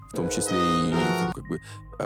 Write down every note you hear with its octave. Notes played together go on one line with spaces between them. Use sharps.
G#2 A#3 B4
D#5
E3 F3 A3 F#4 G#4 A#4 F#5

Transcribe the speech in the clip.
том числе и там, как бы,